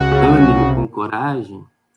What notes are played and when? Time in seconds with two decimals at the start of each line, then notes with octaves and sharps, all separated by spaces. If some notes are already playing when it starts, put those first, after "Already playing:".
Already playing: C#2 F#4
0.11 C#3
0.43 C2